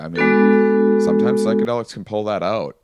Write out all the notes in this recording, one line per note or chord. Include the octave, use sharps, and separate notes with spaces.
G#3 B3 D4 F#4 A4